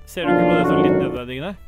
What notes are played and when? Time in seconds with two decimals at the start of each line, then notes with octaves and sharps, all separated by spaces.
0.24 B1 A#2 F3 D4 F4
0.63 G#1 F#2 D3 D#4 F#4